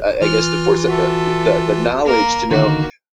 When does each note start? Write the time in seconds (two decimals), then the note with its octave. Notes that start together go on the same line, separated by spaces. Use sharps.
0.22 E3 F4 F6
0.88 F#4 A4 E5
2.05 A#3 A#4
2.51 D3 D#3 A#3 D#4 F#4